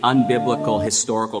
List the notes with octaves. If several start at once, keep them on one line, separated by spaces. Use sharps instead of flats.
D3 A3 D4 F5
D#5